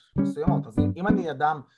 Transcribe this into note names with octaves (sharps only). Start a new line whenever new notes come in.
D3 G3 C#4
D3 G3 C#4
G2 F#3 B3 D4
F#3 B3 D4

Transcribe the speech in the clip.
מסוימות. אז אם אני אדם